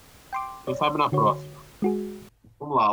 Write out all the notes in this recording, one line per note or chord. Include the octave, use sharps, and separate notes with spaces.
G5 C6 D6
C#5 D5
D3 F#4 C#5
G#3 F#4 G#4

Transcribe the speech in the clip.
Quem sabe na próxima? Vamos lá.